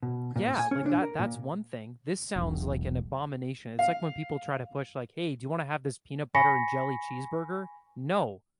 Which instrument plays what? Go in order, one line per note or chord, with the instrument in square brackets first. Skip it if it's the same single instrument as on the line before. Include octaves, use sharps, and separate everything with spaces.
[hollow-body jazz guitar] B2
A#2
G#5
C#4
D4
A#4
A#2
[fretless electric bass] E1 B1
[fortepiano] F5
[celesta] G#5 B5 C#6 A#6 B6 C#7